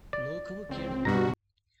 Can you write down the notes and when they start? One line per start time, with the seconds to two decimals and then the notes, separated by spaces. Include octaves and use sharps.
0.13 D5
0.69 C#2 C4
1.05 G2 B2 F#4 A#5